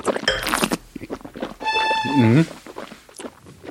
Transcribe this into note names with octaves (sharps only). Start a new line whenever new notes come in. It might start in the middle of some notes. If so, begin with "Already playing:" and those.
A5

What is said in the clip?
Mhm.